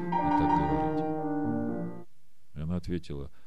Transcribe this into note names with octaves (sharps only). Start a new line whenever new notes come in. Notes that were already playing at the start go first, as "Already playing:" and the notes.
Already playing: F3
G5 A#5
D4
G5 A#5
F3
G5 A#5
D#3
D#3
D4
A#2
F3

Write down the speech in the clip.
а так говорить? И она ответила,